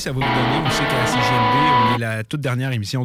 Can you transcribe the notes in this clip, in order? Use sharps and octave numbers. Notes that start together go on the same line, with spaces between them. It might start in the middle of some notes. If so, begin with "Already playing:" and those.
A2 C#3
D#3 A3
B3 C#4